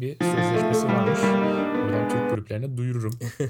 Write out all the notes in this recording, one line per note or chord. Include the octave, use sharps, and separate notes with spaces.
F3
F3
A3
A3
G3
A#3
G3
D#4
D4
B3
G#3
B3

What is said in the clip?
bir sözleşmesi varmış. Buradan Türk kulüplerine duyururum.